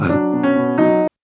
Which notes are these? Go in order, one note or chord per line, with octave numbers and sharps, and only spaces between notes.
F#3 D4
B2
C#4
B2
F#3 D#4